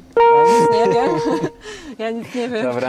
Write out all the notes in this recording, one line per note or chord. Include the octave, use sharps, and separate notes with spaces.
A#4 A#5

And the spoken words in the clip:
ja nic nie wiem. Ja nic nie wiem Dobra.